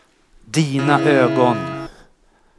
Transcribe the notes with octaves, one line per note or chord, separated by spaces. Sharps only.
C#3 E4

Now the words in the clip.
dina ögon,